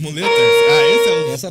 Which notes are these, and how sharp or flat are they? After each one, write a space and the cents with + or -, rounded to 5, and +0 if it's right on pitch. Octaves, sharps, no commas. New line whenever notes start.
A#4 +0 C#5 +20